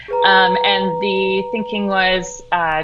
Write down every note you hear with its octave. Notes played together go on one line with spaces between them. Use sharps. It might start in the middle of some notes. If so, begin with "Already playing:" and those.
G#4 B4 A#5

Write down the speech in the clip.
Um, and the thinking was uh,